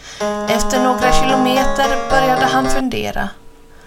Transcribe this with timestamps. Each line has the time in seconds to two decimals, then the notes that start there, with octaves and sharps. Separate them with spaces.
0.21 G#3
0.48 G#3
0.75 G#3
1.02 D#3
1.29 G#3
1.56 C#4
1.84 A#3
2.10 D#3
2.37 C3
2.65 C3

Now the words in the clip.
Efter några kilometer började han fundera.